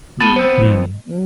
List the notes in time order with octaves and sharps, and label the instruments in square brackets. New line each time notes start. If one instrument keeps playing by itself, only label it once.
[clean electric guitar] B3 A5 B5 [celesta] A6 D#7
[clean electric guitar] B3 C4 [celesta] C5
[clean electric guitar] F2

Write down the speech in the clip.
うんうん。